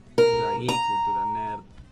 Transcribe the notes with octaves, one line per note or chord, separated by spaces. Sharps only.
A#4
A#5